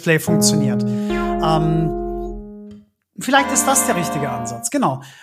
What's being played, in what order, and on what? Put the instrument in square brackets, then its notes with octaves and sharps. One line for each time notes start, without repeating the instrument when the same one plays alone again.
[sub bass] B2 [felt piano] G#3
[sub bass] F1 [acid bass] F4
[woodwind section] E2 G#3 A#3 [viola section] D4 C5 [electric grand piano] B5